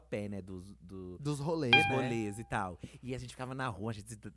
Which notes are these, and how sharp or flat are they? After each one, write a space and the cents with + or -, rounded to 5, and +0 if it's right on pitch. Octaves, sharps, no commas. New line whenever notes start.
G5 +35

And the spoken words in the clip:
pé, né? Dos, do, Dos rolês, dos né? rolês e tal. E a gente ficava na rua, a gente se,